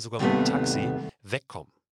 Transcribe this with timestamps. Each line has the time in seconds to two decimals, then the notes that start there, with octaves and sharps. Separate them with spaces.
0.19 D#2 C3 G3 A3 B3